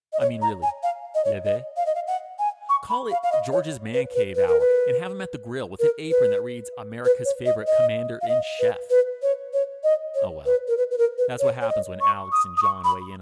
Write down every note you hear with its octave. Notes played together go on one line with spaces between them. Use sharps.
D#5
C#5
A#5
G#5
F5
D#5
C#5
D#5
F5
D#5
F5
F#5
G#5
C#6
B5
F5
F5
D#5
C#5
B4
B4
B4
A#4
B4
A#4
B4
B4
C#5
D#5
D#5
F5
D#5
B4
B4
C#5
C#5
D#5
C#5
B4
A#4
B4
B4
A#4
B4
C#5
C#5
D#5
C#6
D#6
D#6
C#6
B5